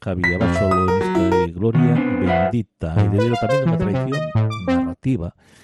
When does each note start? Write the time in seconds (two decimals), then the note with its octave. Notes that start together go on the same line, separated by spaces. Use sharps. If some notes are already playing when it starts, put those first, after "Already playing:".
0.24 B6
0.41 F2
0.55 E5
0.71 D#6
0.88 A#4
1.01 F#3
1.15 E4
1.32 A#4
1.75 D#3 B3
1.95 B3 C4 D4 B4
2.26 F4 G#4 B4 C5 E5 F#5
2.96 G#2
3.18 B4
3.33 F5
3.49 C5
3.66 E3
3.80 F#3
3.93 C3
4.12 D#5
4.35 A2
4.50 D6
4.68 C4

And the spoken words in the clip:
Javi Abasolo en esta Gloria Bendita, heredero también de una tradición narrativa